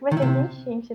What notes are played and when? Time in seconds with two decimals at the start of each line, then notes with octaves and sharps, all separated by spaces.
0.11 D#3
0.17 E4
0.22 C3